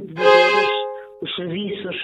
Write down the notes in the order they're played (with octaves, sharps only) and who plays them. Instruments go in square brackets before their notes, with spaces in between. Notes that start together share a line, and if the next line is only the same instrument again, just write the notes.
[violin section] G#4 C5